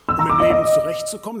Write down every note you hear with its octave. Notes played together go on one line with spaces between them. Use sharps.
E6
A#5
D6
D#5
D#5